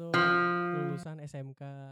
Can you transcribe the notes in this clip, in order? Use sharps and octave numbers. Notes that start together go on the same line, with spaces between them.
F3